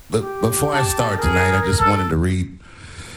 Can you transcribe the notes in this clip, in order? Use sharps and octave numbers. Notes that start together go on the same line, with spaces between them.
G4
A5
G#4 A#4
A4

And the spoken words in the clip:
But before I start tonight, I just wanted to read